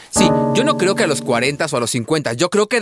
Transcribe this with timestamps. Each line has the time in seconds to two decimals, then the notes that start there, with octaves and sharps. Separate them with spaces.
0.16 D#2 C#3 D4 D#5 G#5